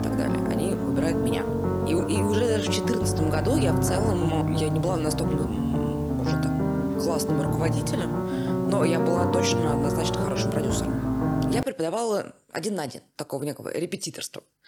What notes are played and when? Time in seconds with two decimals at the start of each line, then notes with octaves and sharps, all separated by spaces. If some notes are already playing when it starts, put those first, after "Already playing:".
Already playing: A1
0.10 C4
0.28 F#3
0.45 A2
0.62 A3
0.79 F#2
0.96 F#1
1.12 A3
1.30 A#3
1.46 F#1
1.64 F#3
1.82 A#3
1.99 G2
2.15 G2
2.32 A3
2.49 D4
2.67 F#3
2.84 F#3
3.01 G1
3.17 G1
3.34 C2
3.53 C3
3.70 F#3
3.87 C2
4.03 G2
4.21 D#3
4.38 D#3
4.55 D#3
4.72 C2
4.88 C2
5.06 C2
5.23 F#3
5.40 D#2
5.57 D#2
5.74 D3
5.92 D#2
6.09 C3
6.26 D#3
6.43 C3
6.59 G3
6.77 F#2
6.94 A3
7.11 A3
7.29 D#3
7.45 A#1
7.62 A#1
7.80 A#1
7.97 A#2
8.14 F#3
8.31 C3
8.47 F#3
8.65 C3
8.81 F#3
8.99 A#3
9.17 G2
9.33 A#3
9.50 A#2
9.67 A#1
9.84 F#3
10.02 F#3
10.19 G3
10.36 A2
10.52 A2
10.69 A1
10.87 C3
11.05 C3
11.21 D#3
11.38 C3